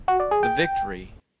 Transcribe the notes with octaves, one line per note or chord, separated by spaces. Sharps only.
F#4
D5
G#4
G5